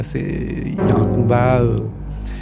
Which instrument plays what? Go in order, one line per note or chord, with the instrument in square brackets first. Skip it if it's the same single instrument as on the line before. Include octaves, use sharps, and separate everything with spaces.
[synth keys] E2 G#2 D3 F#3 G3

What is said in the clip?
il y a un combat euh,